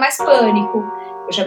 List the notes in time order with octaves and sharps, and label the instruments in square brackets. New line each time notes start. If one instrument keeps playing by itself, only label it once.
[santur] F#3 A#3 F#4 G4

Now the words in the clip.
mais pânico eu já